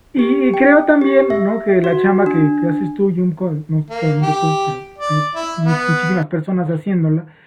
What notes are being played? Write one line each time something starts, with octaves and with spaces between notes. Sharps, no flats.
G4
G5
G4
E5
F#4
D4
A#3
G4
D5
E4
B3